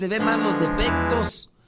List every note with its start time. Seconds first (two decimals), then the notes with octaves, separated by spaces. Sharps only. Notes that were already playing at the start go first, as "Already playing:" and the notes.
0.18 D3 F3 G#3 B3 D4 C#5
0.85 E2 E3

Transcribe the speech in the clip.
se ven más los defectos